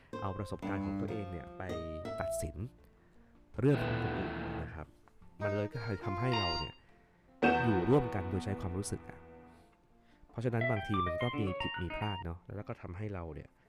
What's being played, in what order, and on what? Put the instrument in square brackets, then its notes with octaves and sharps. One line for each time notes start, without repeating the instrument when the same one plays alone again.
[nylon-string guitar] C5
G2
F3
D#5
E5
[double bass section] D2 A#2 B3 [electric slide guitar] D#3 E3 A3
[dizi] D#4
A#4
F4
[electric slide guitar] A#5
[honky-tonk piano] E2 B3 F#4 G6 E7
[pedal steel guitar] E5
G5
D6
D#5
C6
D3
C#5
A#5
F#6
D#4
A#5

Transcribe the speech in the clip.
เอาประสบการณ์ของตัวเองเนี่ยไปตัดสินเรื่องของคนอื่นนะครับมันเลยก็ทำให้เราเนี่ยอยู่ร่วมกันโดยใช้ความรู้สึกอะเพราะฉะนั้นบางทีมันก็มีผิดมีพลาดเนาะแล้วก็ทำให้เราเนี่ย